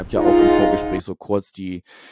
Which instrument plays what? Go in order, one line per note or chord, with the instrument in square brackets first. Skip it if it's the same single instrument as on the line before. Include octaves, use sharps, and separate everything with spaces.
[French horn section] G#2 D#4 F4